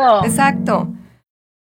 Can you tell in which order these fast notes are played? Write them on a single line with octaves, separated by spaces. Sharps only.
E3 A3 A#3 F#3